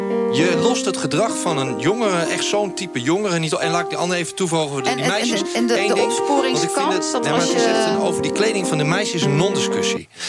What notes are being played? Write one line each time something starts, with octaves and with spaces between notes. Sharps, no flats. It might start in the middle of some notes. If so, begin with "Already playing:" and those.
Already playing: G3 A#3
A#3
C4
A#3
C4
D#4
G4
A#4
G4
D#4
F4
G4
G4
D#4
F4
F4
G4
A#4
G4
F4
G4
D#4
A#3
C4
F4
G4
G4
G3
A#3
C4
D#4
C4
A#3
G3
A#3
A#3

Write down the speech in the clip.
Je lost het gedrag van een jongere, echt zo'n type jongere niet op. En laat ik die andere even toevoegen. De, En- die en- meisjes, en- en de- één de ding, opsporingskans, want ik vind het- dat nee, maar als het is je- echt een, over die kleding van de meisjes een non-discussie.